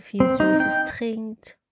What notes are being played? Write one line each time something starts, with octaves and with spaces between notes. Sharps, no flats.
C4
D#4
G5